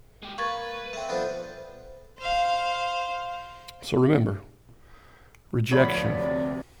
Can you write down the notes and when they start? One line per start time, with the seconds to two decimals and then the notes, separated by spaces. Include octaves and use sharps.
0.22 G#3 G4
0.38 A#3 B4 C#6 G#6 A6
0.93 A3 C4 E5
1.09 F3 B3 D4 A4 C5
2.18 C5 F5
5.71 D2 F3 B3 C#5 D5 B5
6.15 C3